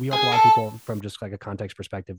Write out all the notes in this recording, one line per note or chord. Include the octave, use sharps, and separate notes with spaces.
G#4
A4